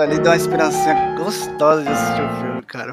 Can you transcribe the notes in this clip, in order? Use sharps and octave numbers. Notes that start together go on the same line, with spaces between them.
D#3 F#3 A3 D#5
E5
F#5
G5
G5
G#5
G#5
A#2 F3 A3 C4 F5
F5
E5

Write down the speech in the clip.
ali deu uma esperança gostosa de assistir o filme, cara.